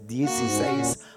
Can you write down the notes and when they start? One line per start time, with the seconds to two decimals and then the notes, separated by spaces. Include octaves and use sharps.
0.23 A#3 F#4
0.39 G#2
0.55 C#4
0.70 A#2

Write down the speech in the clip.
16